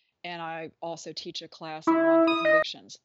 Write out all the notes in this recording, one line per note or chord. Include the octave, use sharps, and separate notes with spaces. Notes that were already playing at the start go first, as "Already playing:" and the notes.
E4
D#6
D#5